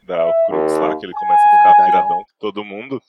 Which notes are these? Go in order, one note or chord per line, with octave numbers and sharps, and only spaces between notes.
E5
D#2
G#5